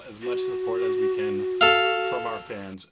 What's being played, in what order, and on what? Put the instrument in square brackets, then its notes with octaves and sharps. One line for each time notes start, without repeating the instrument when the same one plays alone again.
[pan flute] F#4
[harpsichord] A4 F5